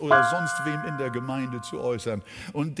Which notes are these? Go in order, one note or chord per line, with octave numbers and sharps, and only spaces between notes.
F5 C6 D6 F6 F#6 G#6